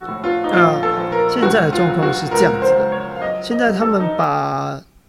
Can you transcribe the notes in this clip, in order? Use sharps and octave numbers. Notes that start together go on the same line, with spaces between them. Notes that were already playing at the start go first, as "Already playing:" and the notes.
Already playing: A#1 F#4 A4
A2
F4
D#4
A#1 F4
A4
A#1
A#4
C#2 F#4
F4
F#3
F#4
C#2 A#4
C5
C#2
C#5
F5
F#3 D#5
D#5
C2
A4
D#4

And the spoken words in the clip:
那现在的状况是这样子的，现在他们把